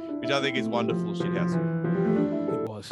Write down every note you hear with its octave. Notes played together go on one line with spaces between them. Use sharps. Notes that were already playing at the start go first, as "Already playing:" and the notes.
Already playing: E4 F4
D4
E4
C4
A3
G3
F3
F3
F3
E3
F3
G3
A3
D4
E4
A4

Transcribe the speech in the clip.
which I think is wonderful shithousery. It was.